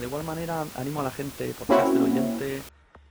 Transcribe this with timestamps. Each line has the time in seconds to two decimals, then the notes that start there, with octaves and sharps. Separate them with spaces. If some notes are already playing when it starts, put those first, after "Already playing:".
1.69 A#3 C4 C#4 E4 F#4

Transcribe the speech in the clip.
de igual manera animo a la gente, podcaster, oyente,